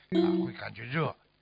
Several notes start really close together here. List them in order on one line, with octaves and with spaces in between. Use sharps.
F#3 E4 F4